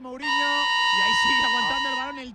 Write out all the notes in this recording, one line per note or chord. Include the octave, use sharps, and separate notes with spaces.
A#5 B5